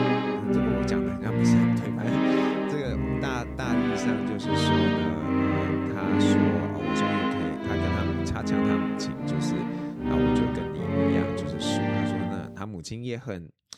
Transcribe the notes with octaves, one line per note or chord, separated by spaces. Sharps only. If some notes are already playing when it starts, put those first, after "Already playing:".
Already playing: B2 G3 C4 D#4 G#4
C2 B2 G3 B3
A#2 F3 A#3 D4
D#3 G3 C4 D#4 G#4
C#2 C3 D#3
D3 G3 B3 E4
F#2 D3 G3 A#3 D#4
F#2 D#3 G3 C4
G2 D#3 G#3 B3 D4
D#3 G#3 C4 F4
F2 D3 G3 B3 E4
D#3 G#3 C4
D3 F3 A#3 D4
C#2 B2 G3 B3 D#4
F#2 C#3 F3 A3 C#4
G#2 F3 A#3 D4 G4